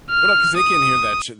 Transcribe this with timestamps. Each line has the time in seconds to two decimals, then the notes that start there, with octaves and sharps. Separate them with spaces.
0.10 F6
0.57 D#6